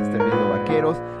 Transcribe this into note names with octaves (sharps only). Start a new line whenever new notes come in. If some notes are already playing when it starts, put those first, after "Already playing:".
Already playing: G#2 C#5
A#4
A#1 B4
A#1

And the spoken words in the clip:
estar viendo vaqueros,